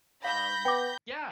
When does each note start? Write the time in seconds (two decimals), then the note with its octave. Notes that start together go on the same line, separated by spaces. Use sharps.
0.24 F5 B5 G6 A#6
0.65 B3 G5 D6